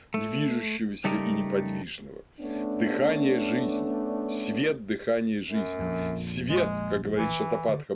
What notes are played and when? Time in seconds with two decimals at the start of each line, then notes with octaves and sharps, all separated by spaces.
0.14 A3
1.04 C#3 G3 A3 D#4 G4 A#4
2.40 A3 B3 C#4 D4
5.50 F#2
5.79 A#1 F2
6.49 G#3
7.16 E3
7.68 D3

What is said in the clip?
движущегося и неподвижного, дыхание жизни, Свет– дыхание жизни. Свет, как говорит Шатапатха